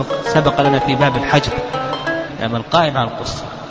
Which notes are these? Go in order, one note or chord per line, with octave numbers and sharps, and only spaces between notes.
C#5
A#3
F4
G#4
B3
B5
C#3
A4
B3
C4
C6
E4